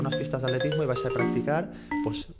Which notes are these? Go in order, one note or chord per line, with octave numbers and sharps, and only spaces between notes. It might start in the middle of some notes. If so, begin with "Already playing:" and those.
Already playing: D#3 A#3 D4
C5
C5
C5
A#4
G4
G4
F3 A#3 D4 F4
D4